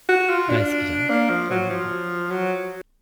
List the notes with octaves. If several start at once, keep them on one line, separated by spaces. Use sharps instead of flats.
F#4
F4
D4
A#3
F3
F#3
F3
F#3